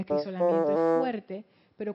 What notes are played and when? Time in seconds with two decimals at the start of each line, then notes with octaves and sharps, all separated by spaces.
0.10 D3
0.39 F3
0.52 E3
0.64 D3
0.76 E3